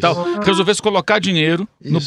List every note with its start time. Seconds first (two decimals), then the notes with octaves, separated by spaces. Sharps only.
0.04 C#3
0.14 F3
0.25 F4
0.35 G#3
0.45 E4